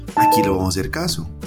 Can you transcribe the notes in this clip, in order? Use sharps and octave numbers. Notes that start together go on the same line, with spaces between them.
D#4 A5
B4